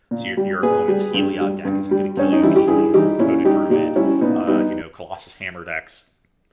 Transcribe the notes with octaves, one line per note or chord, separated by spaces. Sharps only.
A#2
G3
A#2 G#4 B4
G3
G2
G3
G2
G3
G2 C#4
D#4
E3 G3 E4
G4
G2 E4 G#4
E3 G3 D#4 G4
A#2 C#4 E4
G3 D#4 G4
A#2 D#4 G4
G3 C#4 E4
A#2 B3 D#4
G3 B3 D#4